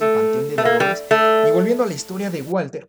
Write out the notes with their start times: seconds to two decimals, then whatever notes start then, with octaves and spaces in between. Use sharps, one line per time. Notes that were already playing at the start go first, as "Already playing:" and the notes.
Already playing: A3
0.58 A3
0.65 A#3
0.80 G3
1.11 A3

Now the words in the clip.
el Panteón de Dolores. Y volviendo a la historia de Walter,